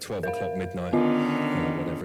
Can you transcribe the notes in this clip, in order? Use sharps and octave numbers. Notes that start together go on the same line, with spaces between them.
A#4 F5
D3 D#3 B3 C#4 F4 D#5